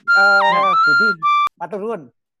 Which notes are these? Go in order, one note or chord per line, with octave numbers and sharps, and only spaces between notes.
F6
A#5
C6
D6
E6
F6
D6